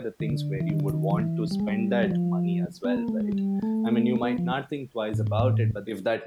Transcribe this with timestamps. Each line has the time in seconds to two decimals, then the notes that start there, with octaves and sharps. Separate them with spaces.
0.20 D#3
0.30 D3
0.60 E3
0.70 D#3
0.80 D3
0.89 D#3
1.10 F3
1.20 E3
1.51 G3
1.60 G#3
1.68 G3
2.03 F#3
2.11 F3
2.84 B3
2.96 A#3
3.08 A3
3.20 G#3
3.32 G3
3.62 A3
4.16 A#3
4.23 B3
4.38 F3
5.14 A2
5.27 G#2
5.40 A2